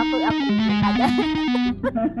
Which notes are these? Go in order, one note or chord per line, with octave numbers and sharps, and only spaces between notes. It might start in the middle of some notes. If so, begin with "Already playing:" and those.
Already playing: D#4
D#4
C#4
G#3
A3
G#3
G#3
B3
B3
D#4
D#4
B3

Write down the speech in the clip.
Aku, aku ingat ada.